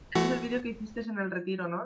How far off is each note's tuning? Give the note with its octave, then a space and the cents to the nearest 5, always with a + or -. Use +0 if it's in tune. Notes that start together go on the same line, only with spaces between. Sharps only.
F3 -45 A3 +0 F#4 +15